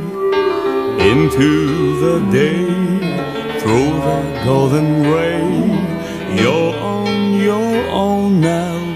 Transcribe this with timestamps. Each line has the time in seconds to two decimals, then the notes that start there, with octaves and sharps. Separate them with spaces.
0.10 G4
0.39 F#4
0.51 G4
1.73 F#4
1.94 F#4
2.14 G3
2.30 G3
2.34 F#3
2.96 E3
3.08 C#3
3.17 D3
3.78 C#3
4.40 F#3
4.49 E3
4.59 D3
5.48 B3
5.57 A3
5.65 G3
5.73 F#3
5.81 E3
6.02 E3
6.22 F#3
6.43 D3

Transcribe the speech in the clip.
into the day through the golden ray. You're on your own now,